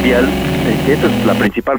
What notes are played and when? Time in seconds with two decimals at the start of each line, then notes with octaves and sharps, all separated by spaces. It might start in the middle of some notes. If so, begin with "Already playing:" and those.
Already playing: C#2 C#3 F#3
0.44 D#2 C#3 F#3
1.02 A#2 G#3 B3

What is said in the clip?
vial, eh, que eso es la principal